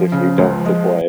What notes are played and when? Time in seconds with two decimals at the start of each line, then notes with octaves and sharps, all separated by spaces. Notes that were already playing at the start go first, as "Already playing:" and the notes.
Already playing: F3
0.12 C#3
0.38 C#2
0.65 G#3